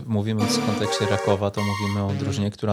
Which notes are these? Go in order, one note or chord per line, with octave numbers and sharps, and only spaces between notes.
A2 D3 A#3 B3 D6 D7
G4 A#4 C#5
A#5 C6 C#6 C7
C#3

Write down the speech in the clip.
mówiąc w kontekście Rakowa, to mówimy o drużynie, która